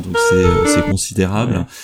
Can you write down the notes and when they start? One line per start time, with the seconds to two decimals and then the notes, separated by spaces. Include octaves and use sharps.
0.15 A#4
0.43 A4
0.64 D4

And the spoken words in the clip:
donc c'est c'est considérable.